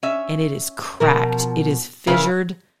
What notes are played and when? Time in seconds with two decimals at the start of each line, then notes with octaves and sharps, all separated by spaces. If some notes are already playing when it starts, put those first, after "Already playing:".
0.03 C#4 E5
1.00 B2 F3 A#4
2.07 C#3 E4 A#4 B4 F5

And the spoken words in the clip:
and it is cracked. It is fissured